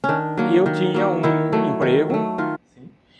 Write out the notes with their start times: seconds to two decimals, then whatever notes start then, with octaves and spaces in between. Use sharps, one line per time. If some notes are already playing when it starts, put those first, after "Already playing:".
0.04 C#4
0.09 D#3 D4
0.37 F#3 A#3
0.66 D#3
0.94 F#3 A#3
1.23 D#3 E4
1.52 F#3 A3
1.82 D#3
2.10 F#3 A3
2.38 D#3 F4